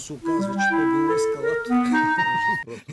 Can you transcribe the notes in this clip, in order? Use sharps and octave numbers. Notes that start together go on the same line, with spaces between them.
E4
G3
G5
E4
A4
A#4
B3
D#4
A#5